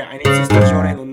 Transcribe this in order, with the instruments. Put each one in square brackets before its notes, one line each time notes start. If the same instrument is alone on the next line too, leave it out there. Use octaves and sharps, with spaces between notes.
[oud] C#3
G#2 B2
F#2